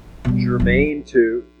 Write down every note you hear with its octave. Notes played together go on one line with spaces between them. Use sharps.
B2 G3
E1 F#3